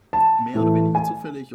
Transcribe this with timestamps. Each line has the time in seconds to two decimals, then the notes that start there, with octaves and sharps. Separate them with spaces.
0.13 A5
0.54 A2 E3 A3
0.95 G#5